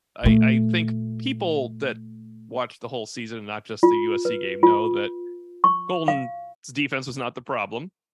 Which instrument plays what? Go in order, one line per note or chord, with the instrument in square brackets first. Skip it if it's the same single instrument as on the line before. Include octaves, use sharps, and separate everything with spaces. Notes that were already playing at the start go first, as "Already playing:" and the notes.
[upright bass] A#2 A3
[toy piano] F4
B4
F4
C#6
F5